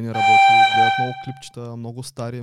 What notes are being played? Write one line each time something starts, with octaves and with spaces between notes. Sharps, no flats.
G5